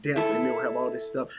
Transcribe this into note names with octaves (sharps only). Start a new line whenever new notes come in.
E4 A4